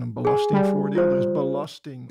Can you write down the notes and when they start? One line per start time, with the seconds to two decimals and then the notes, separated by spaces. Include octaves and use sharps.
0.25 G#4 G#5
0.53 G3
0.95 F4 C5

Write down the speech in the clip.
een belastingvoordeel. Er is belasting.